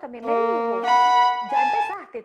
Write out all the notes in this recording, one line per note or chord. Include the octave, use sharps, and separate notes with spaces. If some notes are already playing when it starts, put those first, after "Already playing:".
A#3
F#5 B5
G#5 A5